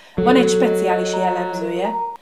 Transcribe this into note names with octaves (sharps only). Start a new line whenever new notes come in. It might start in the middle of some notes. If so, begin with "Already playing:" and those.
F#3 A4
A4
D#5
D#5
A#5
A#5
A#4
A#5